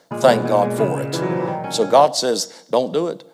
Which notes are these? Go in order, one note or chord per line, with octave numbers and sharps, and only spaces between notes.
A#2 G#3
A#2
B2 G#3
A#2
G#3
C#3 G#3
A#2
A#2 E3
F#3
A#2 F3
E3
D#3 F#3
C#4
C#4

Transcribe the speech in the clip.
Thank God for it. So God says, don't do it.